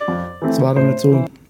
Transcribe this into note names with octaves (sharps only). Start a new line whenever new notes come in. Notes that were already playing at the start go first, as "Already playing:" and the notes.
Already playing: D5
F2
E3 A3 C4
A2 C5
E3